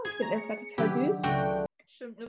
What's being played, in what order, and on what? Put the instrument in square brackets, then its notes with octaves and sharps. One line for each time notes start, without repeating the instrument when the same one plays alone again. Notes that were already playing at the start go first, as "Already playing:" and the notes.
[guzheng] G#4 [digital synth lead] G#6
[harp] C#5 [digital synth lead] A#5
[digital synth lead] C#7
[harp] D#3 F#3 D4 [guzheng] E4 B4 [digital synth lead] G4
[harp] C#2 [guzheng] A3 D4 F#4 [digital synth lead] G5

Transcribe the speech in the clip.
Ich finde Niffler total süß. Stimmt, ne?